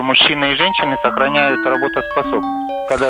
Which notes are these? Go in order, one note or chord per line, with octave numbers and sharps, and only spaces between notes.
A#5
D5
A3
C#6
F#6
E4
G#6
D5
C#6
C#4
G5
C#5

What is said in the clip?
мужчины и женщины сохраняют работоспособность. Когда